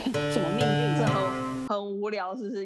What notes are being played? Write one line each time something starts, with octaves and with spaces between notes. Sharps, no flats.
D3
D3
C3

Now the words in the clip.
什么命运啊？很无聊，是不是？